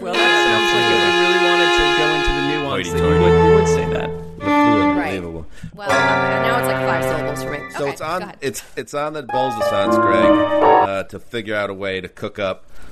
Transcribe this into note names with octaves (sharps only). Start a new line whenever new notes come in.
F4 G#4
E2 A4
D4
F#2 C3 D6 F6 G#6 A6 B6
D#5 G#5
D5
A2 D4 F4 C#5
D#4 D5
B3 E4 G4 A4 C#5 A#5